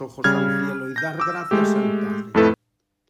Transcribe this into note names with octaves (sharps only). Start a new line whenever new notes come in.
C#3 G3 F6 G#6
G6 A#6
D6 E6
G#3 A3 G4
F2 A2 A3 E4 A4 B4